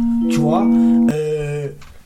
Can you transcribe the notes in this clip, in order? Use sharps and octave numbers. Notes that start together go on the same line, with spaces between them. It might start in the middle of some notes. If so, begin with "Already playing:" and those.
Already playing: A#3
E4 B4
A#3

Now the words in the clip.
Tu vois euh,